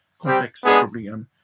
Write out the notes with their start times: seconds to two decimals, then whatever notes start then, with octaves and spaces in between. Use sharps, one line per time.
0.25 G3 C4 G4
0.65 G#3 B3 D4 G#4